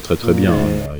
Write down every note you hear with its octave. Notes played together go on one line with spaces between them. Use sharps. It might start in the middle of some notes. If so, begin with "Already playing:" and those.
A#2
A#2
G#2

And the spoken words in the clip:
très très bien, il hein,